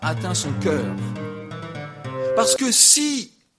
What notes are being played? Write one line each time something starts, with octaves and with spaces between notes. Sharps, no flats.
A#2
A2
G#2
G2
B2
A#2
D#3
E3
E3
D3
C3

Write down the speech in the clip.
atteint son cœur. Parce que si